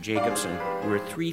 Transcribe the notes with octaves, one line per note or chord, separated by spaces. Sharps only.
G#2 G3 D4 D5 F5
G#4 C5
G#4
G4 B4
G#4 C5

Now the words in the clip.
Jacobson were three